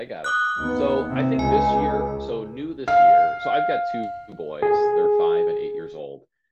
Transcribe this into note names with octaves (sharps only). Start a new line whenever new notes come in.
D6 D#6 F#6
D#2 B3
C3
C#2 G#5
F5
G#4